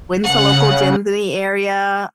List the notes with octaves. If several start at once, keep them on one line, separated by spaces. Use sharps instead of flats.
C#3 F#5